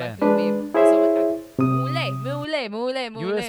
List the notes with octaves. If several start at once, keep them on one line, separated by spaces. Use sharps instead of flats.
G#3 D4 B4
E4 G#4 C5 C#5 E5
C3 D#6